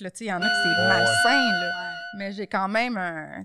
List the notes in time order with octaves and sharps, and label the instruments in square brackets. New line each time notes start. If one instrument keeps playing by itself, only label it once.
[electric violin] F5 F#6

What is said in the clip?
Là, Tu sais, il y en a Oui, que oui, c'est oui. Malsain. Là. Ouais. Mais j'ai quand même un.